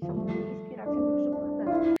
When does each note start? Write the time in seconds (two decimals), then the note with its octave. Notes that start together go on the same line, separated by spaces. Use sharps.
0.02 F3
0.09 G3
0.16 A3
0.86 D4
0.94 C4
1.32 D4
1.67 F4
1.71 E4